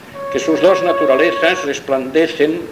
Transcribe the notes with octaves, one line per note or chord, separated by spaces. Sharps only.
C#5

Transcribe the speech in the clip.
que sus dos naturalezas resplandecen,